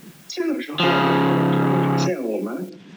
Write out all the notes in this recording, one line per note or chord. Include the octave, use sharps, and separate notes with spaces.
C#3 F3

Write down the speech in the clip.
见了之后，然后突然发现我们